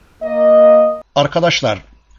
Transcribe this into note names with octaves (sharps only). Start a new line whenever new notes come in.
A#3 D#5